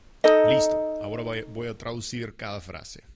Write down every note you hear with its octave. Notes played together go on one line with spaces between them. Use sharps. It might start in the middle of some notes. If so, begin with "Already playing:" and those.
D#4 A4 D#5